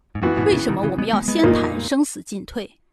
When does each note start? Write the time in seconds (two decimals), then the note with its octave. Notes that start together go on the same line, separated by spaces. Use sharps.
0.15 G#2
0.22 F#2 A#2 E3 B3 F#4
0.37 G#2 B2
0.53 A#2 C#3
0.68 B2 D#3
0.83 C#3 E3
0.98 G#3 B3
1.13 G#3 B3
1.28 G#3 B3
1.43 A#2 A#3 D#4